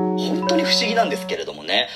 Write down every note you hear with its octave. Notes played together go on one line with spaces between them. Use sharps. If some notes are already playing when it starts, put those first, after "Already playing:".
Already playing: F#3 D#4 G#4 C#5 F#5
C#5 B5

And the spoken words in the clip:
本当に不思議なんですけれどもね。